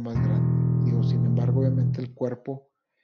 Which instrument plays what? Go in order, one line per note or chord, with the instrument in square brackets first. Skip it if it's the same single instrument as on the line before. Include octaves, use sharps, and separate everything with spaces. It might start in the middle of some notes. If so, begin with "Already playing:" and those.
[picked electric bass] B2 E3